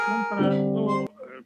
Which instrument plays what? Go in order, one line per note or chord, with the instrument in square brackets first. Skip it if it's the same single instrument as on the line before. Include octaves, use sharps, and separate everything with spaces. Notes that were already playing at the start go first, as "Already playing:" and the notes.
Already playing: [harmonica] G#4 A#4
[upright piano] D3 G3 C4
[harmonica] C5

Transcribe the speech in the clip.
contratto, eh,